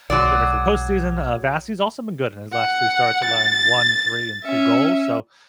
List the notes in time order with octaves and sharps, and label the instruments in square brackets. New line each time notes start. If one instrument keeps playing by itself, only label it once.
[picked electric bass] B1 [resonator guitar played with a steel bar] F#3 G#3 D5
[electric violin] F#5
A6
C#4 E5